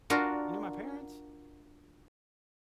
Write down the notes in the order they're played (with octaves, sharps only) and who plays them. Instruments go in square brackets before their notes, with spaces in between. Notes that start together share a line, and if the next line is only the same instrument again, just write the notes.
[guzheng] D4 F4 F#4 A#4